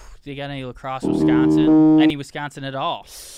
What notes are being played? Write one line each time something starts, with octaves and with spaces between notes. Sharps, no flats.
D#1
D#2
D#3